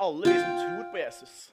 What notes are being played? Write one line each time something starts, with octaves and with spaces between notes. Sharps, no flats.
F4 G5